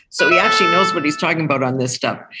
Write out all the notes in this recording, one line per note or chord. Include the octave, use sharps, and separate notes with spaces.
B4
E5
A4